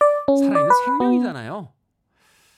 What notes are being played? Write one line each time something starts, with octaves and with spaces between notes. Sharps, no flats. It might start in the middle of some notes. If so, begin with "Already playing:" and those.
D5
C#4
D5
B4
B3